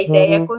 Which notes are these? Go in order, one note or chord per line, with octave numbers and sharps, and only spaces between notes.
D#3
E3